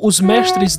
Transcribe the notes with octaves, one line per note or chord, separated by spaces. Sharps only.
F#4